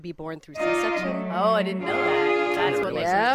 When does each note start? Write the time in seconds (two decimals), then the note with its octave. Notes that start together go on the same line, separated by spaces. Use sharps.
0.58 D#4 F4 D5 D#5
1.02 F#3 A3
1.82 D4 F4 G#4